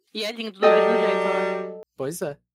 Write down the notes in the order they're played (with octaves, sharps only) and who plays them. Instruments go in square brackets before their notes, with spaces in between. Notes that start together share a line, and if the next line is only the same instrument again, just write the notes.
[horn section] F#3 G3 [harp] A4 D#5 G5